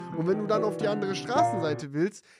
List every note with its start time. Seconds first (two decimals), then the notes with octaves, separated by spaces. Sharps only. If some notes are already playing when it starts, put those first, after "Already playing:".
Already playing: C3 F3
0.12 E3
0.33 D#3
0.53 E3 F#4 B4 D5
0.81 D3
1.08 C3
1.35 A#2 A#4 D5 F5 A#5
1.56 B2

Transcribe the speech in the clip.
Und wenn du dann auf die andere Straßenseite willst,